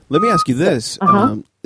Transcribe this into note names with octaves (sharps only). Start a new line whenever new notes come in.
D#6
D6
E6